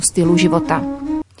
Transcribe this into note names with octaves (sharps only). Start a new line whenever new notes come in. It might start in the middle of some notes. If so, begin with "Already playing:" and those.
D#4
C#4
D#4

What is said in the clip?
stylu života.